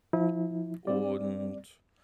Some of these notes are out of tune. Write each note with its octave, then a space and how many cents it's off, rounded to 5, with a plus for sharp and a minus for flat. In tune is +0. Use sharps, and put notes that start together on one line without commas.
F3 +0 E4 -35
G3 +0 C4 +0 D5 +0